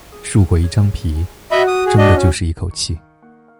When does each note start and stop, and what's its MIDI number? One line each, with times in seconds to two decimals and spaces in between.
1.51 2.26 66
1.51 1.62 75
1.51 1.62 76
1.51 1.62 83
1.68 1.84 87
1.86 1.95 68
1.98 2.15 62
1.98 2.15 75
2.15 2.29 61